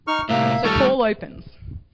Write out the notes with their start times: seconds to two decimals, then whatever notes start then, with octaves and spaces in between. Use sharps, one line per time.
0.07 D#4 C#6 F6
0.29 A2 C3 A#3 E5
0.64 D#3 G3 A3 A4 C#6 F6